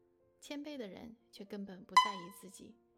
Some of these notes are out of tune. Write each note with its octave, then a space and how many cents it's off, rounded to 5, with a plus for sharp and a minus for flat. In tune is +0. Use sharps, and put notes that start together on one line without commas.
B5 +35